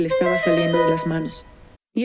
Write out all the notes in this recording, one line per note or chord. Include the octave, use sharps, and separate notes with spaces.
C5
E5
D#5
D#5
B4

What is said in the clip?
le estaba saliendo de las manos. Y